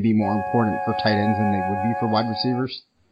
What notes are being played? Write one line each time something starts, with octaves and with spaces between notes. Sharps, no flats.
C#5 F#5 G#5